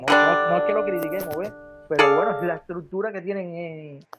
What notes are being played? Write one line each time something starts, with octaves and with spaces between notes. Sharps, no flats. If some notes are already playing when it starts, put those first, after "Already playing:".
D3 G3 D4
G#4 A4 D5 F5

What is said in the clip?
No, no, no, es que lo critiquemos, ¿ves? Pero bueno, es la estructura que tienen